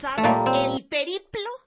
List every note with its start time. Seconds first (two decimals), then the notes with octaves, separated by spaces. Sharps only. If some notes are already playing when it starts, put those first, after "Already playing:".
0.18 A3
0.23 A#2 G3 A#3
0.46 C4